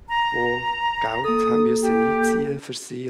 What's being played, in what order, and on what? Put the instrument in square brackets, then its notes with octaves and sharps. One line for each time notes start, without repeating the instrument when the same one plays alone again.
[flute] A#5
[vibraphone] A#3 A4 [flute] D#6
[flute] G4